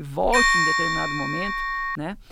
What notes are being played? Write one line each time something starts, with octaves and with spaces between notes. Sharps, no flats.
C#6 G6 A#6 D7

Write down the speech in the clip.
volte em determinado momento. Né?